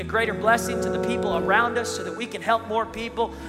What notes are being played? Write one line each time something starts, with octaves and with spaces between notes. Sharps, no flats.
A#2 F#3
A4 B4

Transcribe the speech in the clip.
a greater blessing to the people around us, so that we can help more people.